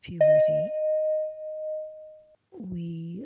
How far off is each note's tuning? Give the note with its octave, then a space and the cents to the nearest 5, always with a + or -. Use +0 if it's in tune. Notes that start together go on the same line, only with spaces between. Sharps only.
D#5 -10